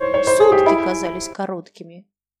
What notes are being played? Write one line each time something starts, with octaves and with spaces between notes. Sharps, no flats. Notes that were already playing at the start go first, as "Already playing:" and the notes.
Already playing: C5 C#5
C#5
C5
G#4
G4
E4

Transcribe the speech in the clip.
Сутки казались короткими.